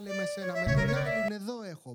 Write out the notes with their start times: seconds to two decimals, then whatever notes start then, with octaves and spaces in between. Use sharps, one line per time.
0.08 D5
0.41 C#5
0.54 E5
0.67 C#3 C#5
0.76 A#4
0.87 C#5
0.95 D5
1.05 E5